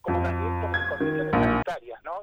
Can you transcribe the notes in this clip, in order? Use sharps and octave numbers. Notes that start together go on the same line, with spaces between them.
F2
G#6
D#3
A#1